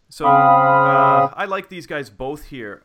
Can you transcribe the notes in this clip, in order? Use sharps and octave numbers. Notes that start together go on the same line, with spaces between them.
C#3 C4 F5 B5 D#6